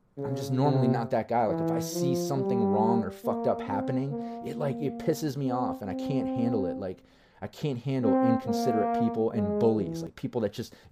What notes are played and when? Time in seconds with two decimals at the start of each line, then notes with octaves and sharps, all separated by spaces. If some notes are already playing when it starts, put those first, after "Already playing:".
0.18 C#3
0.61 C3
1.48 E3
1.93 F3
2.36 G3
3.24 A#3
3.66 C4
4.11 A#3
4.54 A#3
5.42 C4
5.85 C4
8.03 C4
8.46 A#3
9.34 G#3
9.77 E3